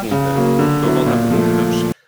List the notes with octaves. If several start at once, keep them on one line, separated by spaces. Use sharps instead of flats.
C#3
F#3 A#3
D3
F#3 B3 E4
A#2
F3 A3